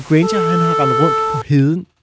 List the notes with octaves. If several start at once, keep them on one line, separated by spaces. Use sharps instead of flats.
A4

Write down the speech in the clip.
Granger, han har rendt rundt på heden